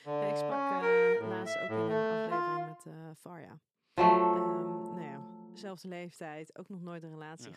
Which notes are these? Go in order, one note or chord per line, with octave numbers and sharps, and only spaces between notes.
D3
C#4
A#4
A2
E5
A2
A3
F4
F3 F#3 A3